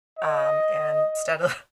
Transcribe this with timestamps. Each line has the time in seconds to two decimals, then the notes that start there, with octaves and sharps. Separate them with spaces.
0.19 D#5